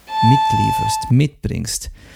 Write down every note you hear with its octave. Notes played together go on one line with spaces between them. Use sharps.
A5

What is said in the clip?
mitlieferst, mitbringst